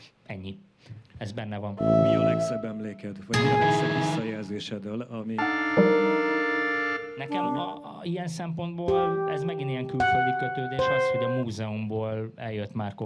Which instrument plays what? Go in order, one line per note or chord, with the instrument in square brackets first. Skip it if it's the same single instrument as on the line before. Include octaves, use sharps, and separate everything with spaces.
[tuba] A1 [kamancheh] E5
[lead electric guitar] C2 A#2 [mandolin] G#4
[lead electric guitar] D#3 E4
[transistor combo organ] D4 A4 F5 [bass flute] D#4 [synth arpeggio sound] F#5 A5
[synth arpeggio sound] F3 G3 [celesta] A#4
[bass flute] D4
[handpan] G4
F#5
C5